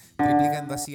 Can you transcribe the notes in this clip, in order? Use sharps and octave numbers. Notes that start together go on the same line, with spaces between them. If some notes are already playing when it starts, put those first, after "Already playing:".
D3